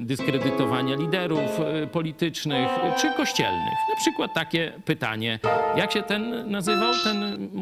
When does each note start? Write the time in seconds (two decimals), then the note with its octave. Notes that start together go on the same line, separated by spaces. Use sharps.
0.19 C4 B4 C5 E5 C#6
0.41 C#4 E4 G#4 B4 C#5
1.35 A3 B4 C5 D#5
2.50 B3 C4
2.90 G5
3.35 A5
5.44 A4 A#4 D#5 F5
6.67 F4 E6